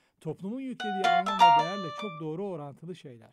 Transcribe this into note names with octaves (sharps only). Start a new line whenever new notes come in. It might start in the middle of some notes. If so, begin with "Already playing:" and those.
F#5
F4 F#4 F5
E5 A5
F5 A#5 D6
D5
D6